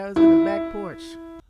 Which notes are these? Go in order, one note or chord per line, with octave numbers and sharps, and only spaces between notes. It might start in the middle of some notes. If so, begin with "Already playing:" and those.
E4